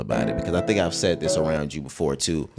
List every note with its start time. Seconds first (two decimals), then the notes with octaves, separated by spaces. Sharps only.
0.11 C3 E3 A3 C4 E5
0.56 E5
0.67 F#5
1.24 C3 D#3 F#3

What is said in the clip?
about it because I think I've said this around you before too.